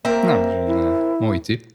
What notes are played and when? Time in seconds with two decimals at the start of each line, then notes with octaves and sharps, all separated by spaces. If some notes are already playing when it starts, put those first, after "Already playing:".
0.05 A#3 C4 A#4 E5
0.67 E4